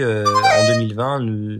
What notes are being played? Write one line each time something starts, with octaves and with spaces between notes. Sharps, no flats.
D6
C6
G5
D#5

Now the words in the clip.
euh, en 2020,